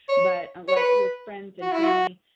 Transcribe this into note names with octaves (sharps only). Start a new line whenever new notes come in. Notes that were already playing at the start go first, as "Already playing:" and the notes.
C#5
C#5
B4
F#4
E4
F#4